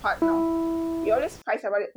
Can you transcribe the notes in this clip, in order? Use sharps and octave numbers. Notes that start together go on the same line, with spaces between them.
E4